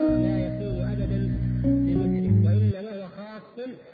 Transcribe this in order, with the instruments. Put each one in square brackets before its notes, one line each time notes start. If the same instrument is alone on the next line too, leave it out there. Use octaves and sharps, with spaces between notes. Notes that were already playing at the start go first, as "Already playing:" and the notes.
Already playing: [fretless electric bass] B3 [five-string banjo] D#4
[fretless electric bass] B1
B1
B1
B1
B1
C#4
F#3
G#2